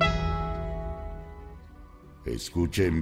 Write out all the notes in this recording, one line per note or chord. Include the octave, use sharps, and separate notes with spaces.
G#4 E5